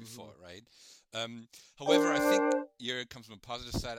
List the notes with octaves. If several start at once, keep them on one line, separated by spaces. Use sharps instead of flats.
D4 A#4 C5 D5 G5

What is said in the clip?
before, mm-hmm. right? Um, however, I think here it comes from a positive side.